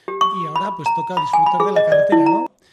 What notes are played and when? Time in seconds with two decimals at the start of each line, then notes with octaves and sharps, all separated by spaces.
0.08 G4
0.21 C#6
0.56 B5
0.86 A#5
1.17 B5
1.33 G#5
1.46 B5
1.60 G#4
1.76 D#5
1.92 D5
2.12 E4
2.26 A#5